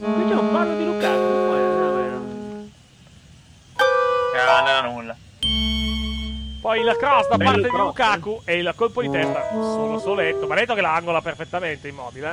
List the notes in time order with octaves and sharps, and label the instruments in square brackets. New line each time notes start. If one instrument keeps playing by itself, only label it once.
[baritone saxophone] G#3 [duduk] A3
[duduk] F#4 [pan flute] C5
[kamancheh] B4 [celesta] C5 G#5 [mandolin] D6 G6
[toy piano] E5 G#5 B5 [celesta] A#5
[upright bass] C2 [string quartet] A3 C#6 [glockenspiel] G7
[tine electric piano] A#4
C#5
G2
B5
[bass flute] C#3
[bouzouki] D#4 E4 B4
[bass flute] A3
G4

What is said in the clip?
Qui c'è un fallo di Lukaku. Poi, no, non- Ah, non era nulla. Poi il cross da Bello parte il di cross, Lukaku e il colpo di testa solo soletto. Ma detto che la angola perfettamente Immobile.